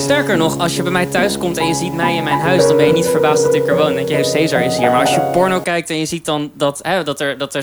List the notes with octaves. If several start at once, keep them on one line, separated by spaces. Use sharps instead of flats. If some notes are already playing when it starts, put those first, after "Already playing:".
Already playing: C#3
C#2
C#3
C#2
C#3 G#5 B5
C#2 G#5 B5
G#5 B5
C#3
A#4 C#5
A#4
F2 B4
B4
A#4
C#3 A#4
B4
F2 A#4 C#5
C#3 B4 D#5
F2 D#5 F#5
G#5
D#5 F#5
C#3
F#5
C#5 F5